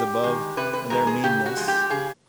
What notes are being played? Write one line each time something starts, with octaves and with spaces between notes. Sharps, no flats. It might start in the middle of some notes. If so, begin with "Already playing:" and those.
Already playing: G4
D#3 G#3
C3 B4
B4
D#3 G#3 A#4
G#4
C#3 G4
F#4
F3 G#3
G4
C#3 G#4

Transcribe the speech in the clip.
above their meanness,